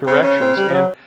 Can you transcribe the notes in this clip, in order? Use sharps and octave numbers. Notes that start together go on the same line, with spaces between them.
C#3 C4
C#3 C#4
C4
G3
F3
F#3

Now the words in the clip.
directions, and